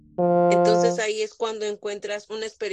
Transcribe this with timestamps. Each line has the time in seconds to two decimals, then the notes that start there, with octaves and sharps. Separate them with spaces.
0.19 F3